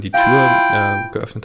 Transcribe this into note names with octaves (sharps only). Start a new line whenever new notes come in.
E4 F4 F5 G5